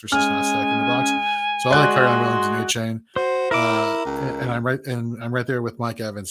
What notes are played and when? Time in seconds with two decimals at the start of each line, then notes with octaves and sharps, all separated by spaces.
0.12 G#3 C#4 G#5 F6
1.71 G#3 F#4 D5 C6 F#6
3.16 F#4 C5
3.51 E4 A#4 D6
4.05 C#2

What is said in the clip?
versus not stacking the box. So I like Kyren Williams and Achane. Uh, and I'm right and I'm right there with Mike Evans.